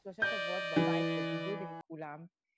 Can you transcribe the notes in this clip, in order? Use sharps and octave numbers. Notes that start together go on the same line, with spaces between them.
D5 D#5 G6
E3